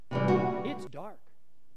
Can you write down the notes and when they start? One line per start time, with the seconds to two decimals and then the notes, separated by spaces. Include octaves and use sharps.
0.11 C3 E3 G3
0.28 F#4